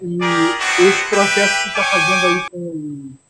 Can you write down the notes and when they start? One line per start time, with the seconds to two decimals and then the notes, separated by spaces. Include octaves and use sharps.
0.20 G4 G#4 A#4 D5
0.60 B3 C4 D4 E4 F#4
1.12 G4 B4 E5 G5
1.74 C#5 G5 G#5 D6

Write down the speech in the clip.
E esse processo que você está fazendo aí com